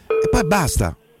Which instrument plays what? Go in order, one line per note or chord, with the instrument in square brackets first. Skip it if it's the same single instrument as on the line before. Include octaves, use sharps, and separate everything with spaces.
[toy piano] A4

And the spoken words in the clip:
e poi basta.